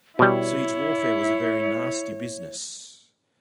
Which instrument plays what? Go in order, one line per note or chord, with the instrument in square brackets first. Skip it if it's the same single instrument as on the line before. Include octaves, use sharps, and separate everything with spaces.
[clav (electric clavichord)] B2 G3 [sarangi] E4 [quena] C#5